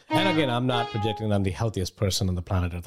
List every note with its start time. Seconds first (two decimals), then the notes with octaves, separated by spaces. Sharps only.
0.10 D#4
0.72 G#4